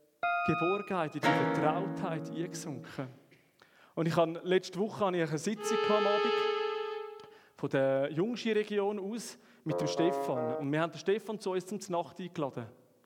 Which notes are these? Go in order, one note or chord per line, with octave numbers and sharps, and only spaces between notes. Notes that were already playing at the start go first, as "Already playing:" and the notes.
F5 D#6
D#3 E3 A#3 C#4 A#4
G#4 A4
F2
C#3
D#3